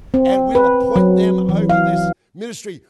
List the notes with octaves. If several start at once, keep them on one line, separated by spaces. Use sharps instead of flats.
C4
B4
F#3
E3
F5